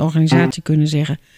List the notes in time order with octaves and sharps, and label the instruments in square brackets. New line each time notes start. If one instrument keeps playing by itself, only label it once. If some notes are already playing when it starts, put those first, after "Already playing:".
[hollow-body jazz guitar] C3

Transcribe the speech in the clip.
organisatie kunnen zeggen,